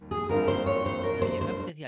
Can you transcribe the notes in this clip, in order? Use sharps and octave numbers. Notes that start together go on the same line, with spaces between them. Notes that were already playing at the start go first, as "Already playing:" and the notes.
Already playing: D#2 G3
G#4
G1 G2 G3 C4 F4 A#4
C5
C#5
C5
A#4
C5
C5